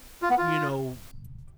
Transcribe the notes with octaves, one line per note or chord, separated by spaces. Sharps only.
F4
B3
F4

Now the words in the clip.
you know,